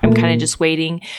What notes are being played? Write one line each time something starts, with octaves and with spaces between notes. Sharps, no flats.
A#2 A3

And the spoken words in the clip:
I'm kind of just waiting